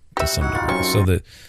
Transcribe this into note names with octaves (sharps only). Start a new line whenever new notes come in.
F#4 G4 E5
F#3 D#4 E4 F#5
G3 D#4 F4
F#2 F#3 C4 C#4 C#6